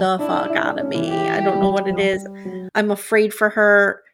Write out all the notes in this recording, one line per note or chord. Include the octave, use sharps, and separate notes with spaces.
D4 E4
D4
E4
D4
C#4
E3
G4
G3
F#3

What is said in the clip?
the fuck out of me. I don't know Me what it too. is. I'm afraid for her.